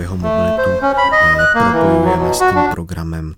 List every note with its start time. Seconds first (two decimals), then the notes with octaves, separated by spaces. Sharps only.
0.23 A3
0.58 C5
0.82 C#4
0.98 B5
1.12 D#5
1.39 F#6
1.55 A#3
1.73 E3
2.05 F#3
2.18 B2
2.40 F#4
2.56 D4